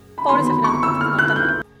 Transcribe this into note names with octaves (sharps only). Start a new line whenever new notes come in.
B5
D#3 F#3 B3 C6
B5
C#6
E6
F6
F#6
G6